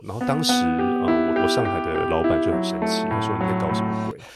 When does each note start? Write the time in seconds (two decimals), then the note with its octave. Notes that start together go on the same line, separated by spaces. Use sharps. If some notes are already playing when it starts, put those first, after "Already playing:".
0.21 B3
0.49 B3
0.79 G4
1.08 E4
1.36 G4
1.65 G4
1.95 G4
2.24 E4
2.52 F#3
2.82 A3
3.11 A2
3.41 F#3
3.69 A2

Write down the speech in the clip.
然后当时啊、嗯，我我上海的老板就很生气，他说你在搞什么鬼？